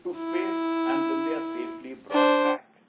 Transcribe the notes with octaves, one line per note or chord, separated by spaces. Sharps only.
E4
D4 C5